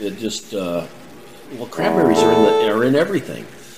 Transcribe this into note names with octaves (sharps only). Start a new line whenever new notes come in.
E2
A4